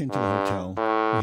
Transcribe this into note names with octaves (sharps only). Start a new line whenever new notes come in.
G2
A2